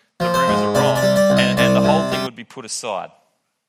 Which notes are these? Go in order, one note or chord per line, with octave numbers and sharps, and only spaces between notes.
F3
C5
G#2
C3 D5
D5
G3
D5
C2
D#5
C2 D5
C3
G3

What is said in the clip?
The rumors are wrong. And, and the whole thing would be put aside.